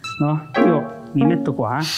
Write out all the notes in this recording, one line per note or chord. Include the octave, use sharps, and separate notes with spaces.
E6
A#3 F4 G#4 C#5 E5 G5
A#3 C#4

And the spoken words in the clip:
no? Io mi metto qua